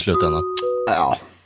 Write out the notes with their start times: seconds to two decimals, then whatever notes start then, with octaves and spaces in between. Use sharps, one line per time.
0.14 F#4 D#6
0.62 B4